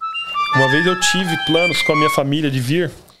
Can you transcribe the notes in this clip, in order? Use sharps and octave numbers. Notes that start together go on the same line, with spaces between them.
E6
F7
D6
A5
G#6
E6
G#5
G5
G7
D7
C7
C#6